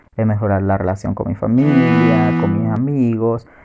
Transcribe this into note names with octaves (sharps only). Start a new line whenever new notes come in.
E3 B3